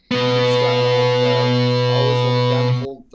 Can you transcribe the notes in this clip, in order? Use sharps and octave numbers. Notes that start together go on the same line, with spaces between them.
B2 B3